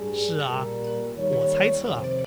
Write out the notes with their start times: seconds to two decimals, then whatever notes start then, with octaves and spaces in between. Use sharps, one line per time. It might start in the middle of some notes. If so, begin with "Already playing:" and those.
Already playing: G2 G3 G#4
0.46 A#2 G3 A#4
1.14 D#2 D#3 G3 C#5
1.84 F2 C3 D#3 C5